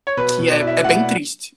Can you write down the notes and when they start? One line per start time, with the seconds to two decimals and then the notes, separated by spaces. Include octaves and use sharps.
0.07 C#5
0.17 B2 B4
0.39 B2
0.51 D5
0.61 E4
0.67 E5
0.84 A3 F#5